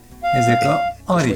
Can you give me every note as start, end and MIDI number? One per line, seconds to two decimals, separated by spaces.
0.23 0.88 77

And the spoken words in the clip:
Ezek a ari.